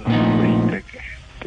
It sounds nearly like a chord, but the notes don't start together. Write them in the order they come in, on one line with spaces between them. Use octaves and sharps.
A#2 B3 D#4 F3 A3